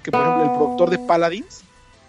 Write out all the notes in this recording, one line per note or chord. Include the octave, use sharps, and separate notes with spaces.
B3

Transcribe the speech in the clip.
Que por ejemplo, el productor de Paladins,